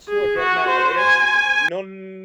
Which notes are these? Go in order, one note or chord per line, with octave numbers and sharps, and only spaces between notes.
G#4
F#4
C5
G#5